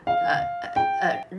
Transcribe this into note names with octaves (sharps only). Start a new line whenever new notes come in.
F5
G5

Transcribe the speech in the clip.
呃呃。呃，